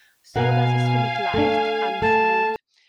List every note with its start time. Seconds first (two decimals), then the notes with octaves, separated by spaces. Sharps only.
0.36 B2 A#4 F5 F#5 G#5
1.34 A3 D4
2.02 A3 A5